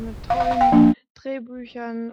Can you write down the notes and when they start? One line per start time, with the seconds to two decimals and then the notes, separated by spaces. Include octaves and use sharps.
0.30 F5
0.40 F5
0.51 F5
0.61 G5
0.72 F3 A#3 D4